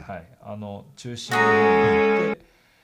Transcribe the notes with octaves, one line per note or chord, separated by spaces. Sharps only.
G#3 C#4 F#4 G#4 A4 A#5